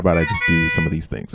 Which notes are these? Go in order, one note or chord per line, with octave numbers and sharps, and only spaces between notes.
D5
B4
A#5
C#6
B4